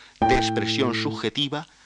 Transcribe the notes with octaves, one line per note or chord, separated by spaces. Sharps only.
A2 G5